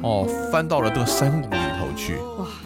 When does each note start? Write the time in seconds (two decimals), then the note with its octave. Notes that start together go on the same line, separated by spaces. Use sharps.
0.22 A#3
0.79 E4 G5
1.06 C#4 E4 G4
1.52 C#4 F4 G5 A5 A#5